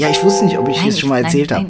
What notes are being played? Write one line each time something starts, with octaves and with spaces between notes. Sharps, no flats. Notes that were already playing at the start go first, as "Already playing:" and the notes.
G4 B4 C5 F5 G#5 A5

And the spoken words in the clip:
Ja, ich wusste nicht, ob ich Nein, es schon mal ich- erzählt habe.